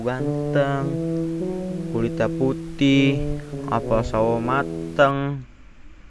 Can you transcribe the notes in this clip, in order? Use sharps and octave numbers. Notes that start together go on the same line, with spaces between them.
D3
E3
F#3
E3
D3
C#3
B2
E2
E2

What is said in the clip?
ganteng kulitnya putih apa sawo mateng.